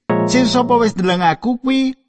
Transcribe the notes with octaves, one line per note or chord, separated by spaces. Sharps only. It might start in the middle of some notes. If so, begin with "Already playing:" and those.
A#2 F3 G#3 C#5 E5 A#5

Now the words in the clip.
Sing sapa wis ndeleng aku kuwi